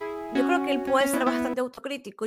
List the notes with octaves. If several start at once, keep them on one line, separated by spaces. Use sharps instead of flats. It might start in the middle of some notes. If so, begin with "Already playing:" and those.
Already playing: E4 G#4
C#4 F#4
C#4
C#4
B3 E4
B3 E4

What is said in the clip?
yo creo que él puede ser bastante autocrítico.